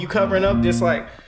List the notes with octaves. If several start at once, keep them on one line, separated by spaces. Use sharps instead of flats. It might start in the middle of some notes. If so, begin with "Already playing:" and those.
A#2
F2
C3
A#2